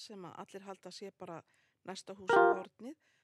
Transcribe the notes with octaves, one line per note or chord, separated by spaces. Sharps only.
F4 G4 A#4